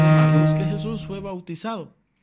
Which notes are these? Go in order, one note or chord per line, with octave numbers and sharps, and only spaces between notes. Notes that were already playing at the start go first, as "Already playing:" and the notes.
Already playing: D#3